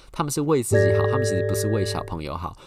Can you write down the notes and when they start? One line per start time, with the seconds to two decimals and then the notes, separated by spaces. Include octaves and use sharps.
0.71 G#2 G4 A4 D5 G#6 A#6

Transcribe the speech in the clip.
他们是为自己好，他们其实不是为小朋友好。